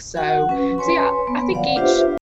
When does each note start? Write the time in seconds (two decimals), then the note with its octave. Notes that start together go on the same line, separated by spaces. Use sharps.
0.17 F#4 F#5
0.49 C#4 B4
0.78 B4 C#5 G#5 C6
1.27 B3
1.53 C#5 D5 F5 F#5
1.76 D4 F4 G4 B4 C5 E5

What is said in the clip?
So so yeah I think each